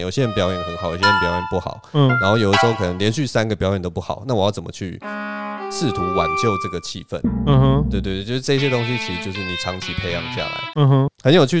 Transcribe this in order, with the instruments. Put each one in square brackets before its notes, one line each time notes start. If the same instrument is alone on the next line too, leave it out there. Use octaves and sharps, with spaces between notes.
[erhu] D#5
[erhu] A5 [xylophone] B5 F6 A6
[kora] F5
[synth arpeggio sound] E5 G5 G#5 B5 C#6 F6
[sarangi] G#3 [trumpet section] C#4
[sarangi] G4
[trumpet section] D6
[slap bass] B1 G3 A3 A#3
[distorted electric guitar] A3
C5
F#3
B2
E4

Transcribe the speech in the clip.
有些人表演很好，有些人表演不好。嗯，然后有的时候可能连续三个表演都不好，那我要怎么去？试图挽救这个气氛，嗯哼，对对对，就是这些东西，其实就是你长期培养下来，嗯哼，很有趣。